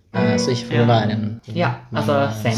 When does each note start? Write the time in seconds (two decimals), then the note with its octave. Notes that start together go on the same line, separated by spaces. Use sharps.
0.13 A#2 F#3 B4
0.70 A#2 G3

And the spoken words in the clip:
Eh, så ikke for Ja. å være en Ja, altså, eh, same.